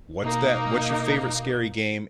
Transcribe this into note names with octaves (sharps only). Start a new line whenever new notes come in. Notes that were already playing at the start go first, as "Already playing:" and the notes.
B2 A#3 D#4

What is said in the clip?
What's that? What's your favorite scary game?